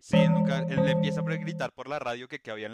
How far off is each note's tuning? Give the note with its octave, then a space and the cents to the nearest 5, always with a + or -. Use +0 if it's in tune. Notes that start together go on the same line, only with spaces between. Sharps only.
E3 +5
E3 -35